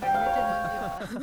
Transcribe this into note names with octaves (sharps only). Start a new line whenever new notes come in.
G5
F5
C#5
C#5